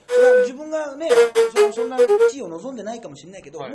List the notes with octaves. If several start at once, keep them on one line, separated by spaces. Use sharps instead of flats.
B4
B4
A#4
A#4
G#4
A#4
B4
G#4
A#4